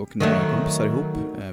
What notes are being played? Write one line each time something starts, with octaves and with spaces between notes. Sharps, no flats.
D#3 F#3 A3